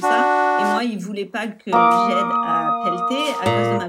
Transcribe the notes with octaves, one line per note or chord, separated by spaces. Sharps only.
D4 F#4
A#3 D6 D#6
A#2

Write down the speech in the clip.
ça. Et moi, ils voulaient pas que j'aide à pelleter à cause de ma